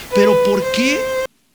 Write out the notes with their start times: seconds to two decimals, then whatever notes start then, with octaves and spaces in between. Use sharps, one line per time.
0.11 B4
0.63 C5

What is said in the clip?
Pero ¿por qué?